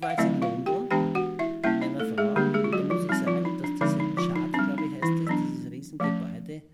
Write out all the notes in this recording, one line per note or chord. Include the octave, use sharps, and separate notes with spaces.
F#5
F5
D3 F#3 A3 C4 E4 E5
F4 F5
G4 G5
E3 G#3 B3 D4 G4 G5
F#4 F#5
E4 E5
G3 A#3 C#4 E4 E5
D#4 D#5
A3 A4
G#3 G#4
D3 G3 A#3 D4 G4
G#3 G#4
F4
F#3 F#4
F3 F4
G3 C4 D#4
F3 F4
D#4
D4
D3 F3 G#3 C4 D#4
D#4
F3 F4
D#4
G3 C4 D4
D#4
E3 E4
F#3 B3 D4
F3 A3 C#4